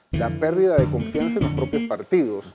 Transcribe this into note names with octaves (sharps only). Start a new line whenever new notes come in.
F2 D3 E3
F2 D3
A3
C#4
A#3
F2 D3 C#4
C#4
A#3